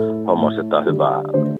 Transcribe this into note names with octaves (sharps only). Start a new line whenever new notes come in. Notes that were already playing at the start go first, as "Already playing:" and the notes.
Already playing: A2 A3 A4
A2 A3
D3 G3
D3 A3 C5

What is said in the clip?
hommasi jotain hyvää,